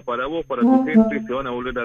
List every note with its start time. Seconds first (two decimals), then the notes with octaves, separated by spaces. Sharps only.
0.61 A#3
0.67 C4
0.94 A3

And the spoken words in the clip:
para vos, para tu gente, se van a volver a